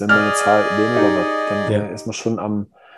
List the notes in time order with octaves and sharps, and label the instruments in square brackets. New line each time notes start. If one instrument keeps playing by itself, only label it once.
[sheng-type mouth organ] G#4 D5 D#5 [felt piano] F6
[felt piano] D#4 G4